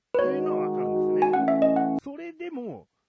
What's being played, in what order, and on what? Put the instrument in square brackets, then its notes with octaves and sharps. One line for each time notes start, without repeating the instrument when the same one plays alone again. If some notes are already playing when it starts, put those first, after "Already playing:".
[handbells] B4
[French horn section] D#3 G#3 D#4 F#4 [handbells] C#5
[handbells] G#5
[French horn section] E3 A3 C#4 [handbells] F#5
[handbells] E5
D#5
F#5